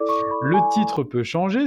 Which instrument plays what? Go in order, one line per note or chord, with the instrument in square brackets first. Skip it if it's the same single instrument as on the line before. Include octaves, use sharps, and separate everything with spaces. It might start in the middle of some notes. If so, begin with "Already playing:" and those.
Already playing: [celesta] E4 A4 D5 D6
C#6
B5
G#5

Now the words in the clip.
le titre peut changer.